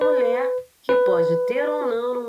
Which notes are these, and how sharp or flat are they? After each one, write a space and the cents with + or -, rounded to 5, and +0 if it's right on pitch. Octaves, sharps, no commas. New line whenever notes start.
B4 +30
B4 +10